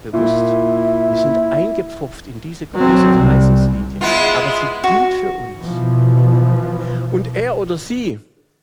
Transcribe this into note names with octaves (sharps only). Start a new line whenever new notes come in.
A#2 E4
F#3 C4
C2
G#3 B3 E4 F4
F#4
B2 E3 F3